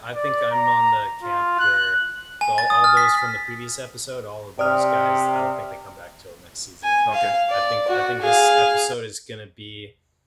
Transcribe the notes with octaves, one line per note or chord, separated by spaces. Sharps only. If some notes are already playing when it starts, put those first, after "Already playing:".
D5
A#5
F4
F#6
G#5
A6
D#6
F6
B6
C3 D5 D#6 F6
G#5
F5
D5
F#4
G#4 F5